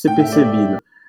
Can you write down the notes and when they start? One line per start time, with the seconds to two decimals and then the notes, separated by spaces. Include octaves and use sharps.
0.07 A2 G5
0.19 E5
0.28 A3 E4 G4 D5
0.45 A2 E5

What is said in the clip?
ser percebido.